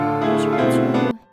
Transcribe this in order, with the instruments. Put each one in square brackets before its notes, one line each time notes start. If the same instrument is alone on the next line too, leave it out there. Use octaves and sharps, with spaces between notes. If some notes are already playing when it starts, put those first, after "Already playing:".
Already playing: [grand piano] A2 D3 [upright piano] F4 A4
[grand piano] A3 [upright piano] E4 G#4
[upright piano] F4
[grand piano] B2 [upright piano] C4 E4
[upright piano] B3 D4